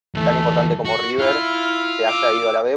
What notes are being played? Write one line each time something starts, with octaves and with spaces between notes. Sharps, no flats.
D2 E3 A3
F#4 C#6
E4 F4 F6
D6 E6